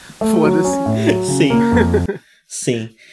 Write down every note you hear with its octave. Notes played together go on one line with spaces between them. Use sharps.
A3
F#3
C#4
A2
F#3
C#3
A#3
F2